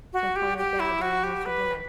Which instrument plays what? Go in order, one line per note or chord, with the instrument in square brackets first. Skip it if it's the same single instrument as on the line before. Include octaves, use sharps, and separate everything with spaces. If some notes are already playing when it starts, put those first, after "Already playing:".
[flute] F#4
G4
G4
E4
F#4
G4
B4